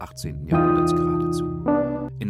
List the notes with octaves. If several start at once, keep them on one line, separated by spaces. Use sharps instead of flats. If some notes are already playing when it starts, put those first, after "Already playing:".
D2
E2 E3 D#4 F4 G5 D#6
B3 D4